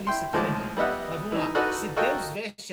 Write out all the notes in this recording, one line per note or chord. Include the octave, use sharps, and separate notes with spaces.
E4 G5 C6
D#2 A2 F3 G#3 A5 D6
G3 B3 D#5 E5 F#5
E3 D#4
D#4 F#4 A4 B4 D5 F#5
F4 F#4 A4 A#4 D#5 G5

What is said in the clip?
li isso aqui, né, gente? Mas vamos lá. Se Deus veste